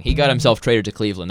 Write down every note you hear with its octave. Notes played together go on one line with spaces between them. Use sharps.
D#3